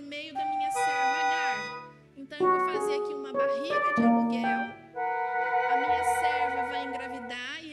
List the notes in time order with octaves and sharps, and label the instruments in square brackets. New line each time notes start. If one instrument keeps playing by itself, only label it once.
[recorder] G5
[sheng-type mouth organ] B4 D#6
[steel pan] F#4
G#4
C#5
D5
A#3
G5
[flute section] A#4 B4 F#5